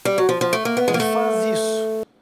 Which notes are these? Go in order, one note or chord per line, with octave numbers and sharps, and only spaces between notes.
G3
F#3
F3
F3
A3
A#3
B3
G#3
A#3
A3